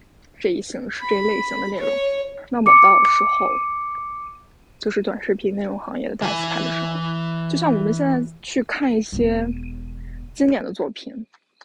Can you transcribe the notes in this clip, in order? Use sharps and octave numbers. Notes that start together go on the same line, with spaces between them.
B5
C#5
D6 C#7
E3 G#5
E1 B3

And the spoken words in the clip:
这一形式这一类型的内容，那么到时候就是短视频内容行业的大洗牌的时候，就像我们现在去看一些。经典的作品，